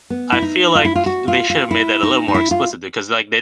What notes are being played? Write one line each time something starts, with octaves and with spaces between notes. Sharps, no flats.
B3
E4
D#4
F4
E4
F4
F#4
F4
F4
E4
D#4
D#4
E4
F4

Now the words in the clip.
I feel like they should have made that a little more explicit because like they